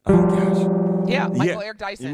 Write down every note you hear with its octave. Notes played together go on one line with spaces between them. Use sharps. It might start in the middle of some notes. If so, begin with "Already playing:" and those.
F3 G3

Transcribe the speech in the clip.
Oh, gosh. Yeah, Michael Yeah, Eric Dyson.